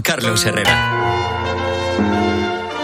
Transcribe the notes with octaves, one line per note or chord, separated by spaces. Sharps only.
F3
A#2 B4 B6 F7 F#7
G#2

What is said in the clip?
Carlos Herrera.